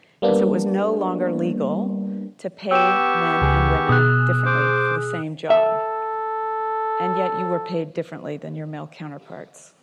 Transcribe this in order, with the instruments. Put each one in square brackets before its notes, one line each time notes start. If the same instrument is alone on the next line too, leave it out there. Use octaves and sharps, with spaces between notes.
[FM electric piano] G3 A#3 B3 D4
[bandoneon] B3 G4 C#6 [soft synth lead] G5 [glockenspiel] E6 E7
[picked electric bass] C#2 [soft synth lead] G#4
[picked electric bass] B2 [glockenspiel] D#6 F#6
[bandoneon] C5 D6
[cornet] A4 [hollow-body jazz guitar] E5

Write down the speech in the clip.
And so it was no longer legal to pay men and women differently for the same job. And yet you were paid differently than your male counterparts.